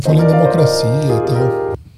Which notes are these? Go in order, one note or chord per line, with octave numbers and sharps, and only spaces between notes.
D#2 D3 F3 C5 D#5
A#4 D5
D5 F5
C5 D#5
A#4 D5
F4 G#4
G#4
G4 A#4